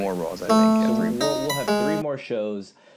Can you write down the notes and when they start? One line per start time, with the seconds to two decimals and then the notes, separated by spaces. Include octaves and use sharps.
0.50 A3
1.21 D#4
1.50 B5
1.68 G#3